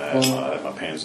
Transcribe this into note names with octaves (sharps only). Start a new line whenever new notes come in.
C3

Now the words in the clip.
I had my, I had my pants